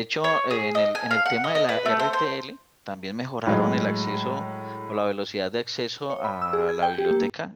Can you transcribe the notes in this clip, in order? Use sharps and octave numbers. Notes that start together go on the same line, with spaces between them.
C#5
G#4
D#5
G#5
F5
F#5
D#5
D#5
B4
A3
C5
C5
A2 F#3 G#3
C#5
B5
E6
G#4
G#6
G5
G4
A#3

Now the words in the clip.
hecho, eh, en, el, en el tema de la RTL, también mejoraron el acceso o la velocidad de acceso a la biblioteca